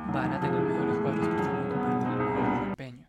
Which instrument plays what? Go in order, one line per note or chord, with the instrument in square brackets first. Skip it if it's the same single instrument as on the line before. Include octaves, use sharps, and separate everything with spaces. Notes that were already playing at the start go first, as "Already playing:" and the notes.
Already playing: [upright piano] D#2
D#3 F#3
F2
C3 F3 G#3
E3
G#3 B3
A2
E3 G#3
F2
C#3 F#3
C#3
F#3 B3
B2
G#3 C4 D#4
C2
A#2 G3 B3 D4